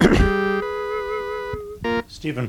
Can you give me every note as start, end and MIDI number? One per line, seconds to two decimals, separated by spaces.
0.19 0.60 55
0.19 0.60 67
0.19 1.73 68
0.62 1.54 71
1.84 2.00 58
1.84 2.00 65
1.84 2.00 70